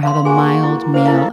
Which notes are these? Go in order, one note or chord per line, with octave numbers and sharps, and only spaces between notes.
F5 C6
A#3 F#4 G#4 G#5
E4
A#3 A#4 C5 F5
E4 A4 F5